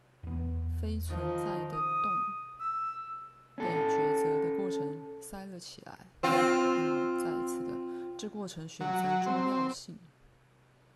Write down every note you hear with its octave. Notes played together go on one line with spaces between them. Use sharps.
E2 B3
D#3 F3
D#6
E6
C#4 A4
C4 F4
F#3
C4